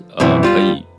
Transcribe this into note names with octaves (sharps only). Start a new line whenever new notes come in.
F#2 B2 E3 C4
G3 F4